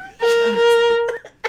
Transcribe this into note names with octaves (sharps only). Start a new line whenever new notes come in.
A#4
A#4